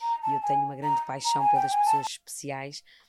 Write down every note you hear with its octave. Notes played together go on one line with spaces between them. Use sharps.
A#5
A5
G#5
A#5
A#5
G#5
G5
G#5
A5